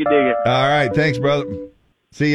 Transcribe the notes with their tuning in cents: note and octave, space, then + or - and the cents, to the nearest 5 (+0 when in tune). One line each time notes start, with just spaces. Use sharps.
D5 +0 F5 +0 E6 +0
D4 +0 B4 +0